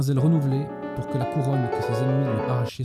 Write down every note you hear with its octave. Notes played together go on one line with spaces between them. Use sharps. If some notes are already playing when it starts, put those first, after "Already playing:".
B2 F#3 A3 C#5
A4
G#4
D4
D4
D4
D4
F4
F#4
G#4
A4
B4
C#5
D5
C#3 G#3 B3 C#5
A4
B4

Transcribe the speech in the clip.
zèle renouvelé pour que la couronne que ses ennemis lui ont arrachée